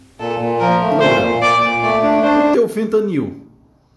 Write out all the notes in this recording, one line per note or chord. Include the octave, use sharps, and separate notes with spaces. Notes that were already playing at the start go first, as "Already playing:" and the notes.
A#2 A4
A#2
F3 A#4
A3
A#2 C5
A#2
A#2 D5
A#2
A3 D5
D4
D4 C5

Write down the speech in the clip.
quilograma. Vamos ter o fentanil.